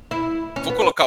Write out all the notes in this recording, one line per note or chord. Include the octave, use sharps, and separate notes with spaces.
E4
C#4
B3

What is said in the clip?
Vou colocar